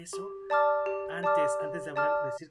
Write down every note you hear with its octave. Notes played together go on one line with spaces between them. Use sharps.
G4
D5 A5 D6 F6
G4
D5 A5 D6 F6
G4
D5 A5 D6 F6